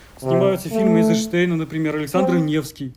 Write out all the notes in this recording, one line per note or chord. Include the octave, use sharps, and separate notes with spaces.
C3
A3
C4